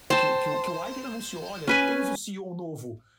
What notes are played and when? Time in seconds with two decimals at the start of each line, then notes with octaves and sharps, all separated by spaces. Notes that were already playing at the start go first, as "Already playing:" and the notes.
0.10 C5 G5 A5
1.67 C#4 B4 G#5